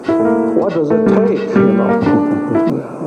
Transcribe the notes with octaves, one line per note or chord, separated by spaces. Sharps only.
E4
A3
A#3
A3
G3
G3
A#3
D4
E4